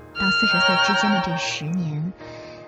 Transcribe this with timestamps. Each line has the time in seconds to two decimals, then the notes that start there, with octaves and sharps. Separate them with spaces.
0.17 F6
0.52 C#5 G5 A#5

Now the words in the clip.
到四十岁之间的这十年，